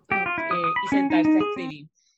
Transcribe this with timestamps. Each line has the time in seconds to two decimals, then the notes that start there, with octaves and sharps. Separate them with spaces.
0.12 G4
0.26 F4
0.38 E4
0.51 D#6
0.64 D#6
0.76 B5
0.92 C#4
1.10 D#4
1.25 D#4
1.40 G#4
1.56 C4